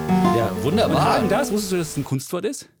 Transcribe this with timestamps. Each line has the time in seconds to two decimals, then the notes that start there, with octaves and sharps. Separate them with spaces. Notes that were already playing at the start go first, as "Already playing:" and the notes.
Already playing: D#2
0.09 F#3
0.24 F4
0.39 F#2
0.56 A3
0.71 F#2
0.87 C#4
1.04 D3
1.20 B3